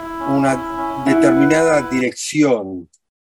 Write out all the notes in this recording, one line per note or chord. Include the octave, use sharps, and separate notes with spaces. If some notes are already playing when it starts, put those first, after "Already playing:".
Already playing: E4
C#4
E4
C#4
E4 F#5
B4
E4